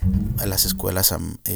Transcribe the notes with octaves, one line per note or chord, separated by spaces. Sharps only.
F#2
G#2
B2
C#3
F#3